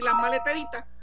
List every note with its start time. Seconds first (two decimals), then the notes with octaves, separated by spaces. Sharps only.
0.02 D#6
0.07 E6
0.13 A#5
0.19 F5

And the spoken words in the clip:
las maleteritas,